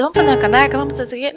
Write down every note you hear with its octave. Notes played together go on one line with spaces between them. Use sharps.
D#2 C3 D#4 G#4 A5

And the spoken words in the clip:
Vamos fazer uma caneca? Vamos fazer isso aqui?